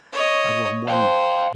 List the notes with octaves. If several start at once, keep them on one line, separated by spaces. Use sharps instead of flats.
C#5 D#5
C5 F5 G5